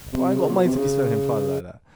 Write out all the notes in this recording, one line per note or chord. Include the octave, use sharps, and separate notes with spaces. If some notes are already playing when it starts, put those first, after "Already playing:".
C3
C#3
A#2
B2
C3
C#3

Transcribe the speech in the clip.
But I ain't got money to be spending in Prada like that.